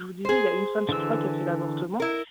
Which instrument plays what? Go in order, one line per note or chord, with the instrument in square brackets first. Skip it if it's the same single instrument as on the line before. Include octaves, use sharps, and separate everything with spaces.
[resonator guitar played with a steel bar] G#4 C5
[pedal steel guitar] D3 E3 E6
[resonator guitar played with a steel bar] E4 A#4